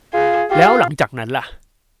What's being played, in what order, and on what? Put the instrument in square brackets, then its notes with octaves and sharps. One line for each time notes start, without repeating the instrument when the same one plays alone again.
[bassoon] F4 [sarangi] G#4
[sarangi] F4 [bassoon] G4